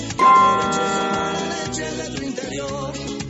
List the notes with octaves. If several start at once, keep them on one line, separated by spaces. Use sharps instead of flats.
D#3 G3 C6